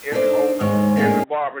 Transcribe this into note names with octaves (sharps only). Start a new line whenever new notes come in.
D4 D#4 A4 B4 C5 D5
D#2 G#2 D#3 G#3 C#5
A2 A#3 D4 E4 G#4 D#5